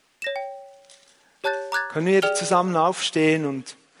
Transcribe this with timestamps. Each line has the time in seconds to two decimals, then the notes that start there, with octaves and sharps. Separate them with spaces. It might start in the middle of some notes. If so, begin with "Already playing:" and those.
0.22 C#5 A#6 E7
0.36 G5
1.44 G4 C#5 A5 F#6 G6 A6
1.72 A#5 D6 F#6 G#6 A6
2.22 G#4 D5 G5 F6 F7 G7